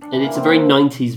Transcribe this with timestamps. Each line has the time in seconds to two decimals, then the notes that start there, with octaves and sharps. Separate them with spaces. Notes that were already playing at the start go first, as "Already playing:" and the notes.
0.02 D4
0.13 E3
0.24 A#3
0.35 C4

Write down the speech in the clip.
and it's a very '90s